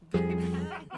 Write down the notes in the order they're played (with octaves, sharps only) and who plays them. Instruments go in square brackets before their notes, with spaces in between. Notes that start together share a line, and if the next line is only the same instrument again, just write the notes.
[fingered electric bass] F2 G3 [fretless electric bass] F3 [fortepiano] G#4